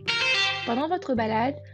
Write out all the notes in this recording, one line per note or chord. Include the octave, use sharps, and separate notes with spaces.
A#4
C5
G4